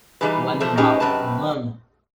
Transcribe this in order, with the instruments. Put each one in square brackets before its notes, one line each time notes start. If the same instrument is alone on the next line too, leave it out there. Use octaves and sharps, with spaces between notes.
[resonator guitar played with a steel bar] E3 G3 D#4 G#4 B4
E3 F3 A3 A4 C5
C#4 D#4 G4 G#4 B4 D#5
F#2 C4 B4 A5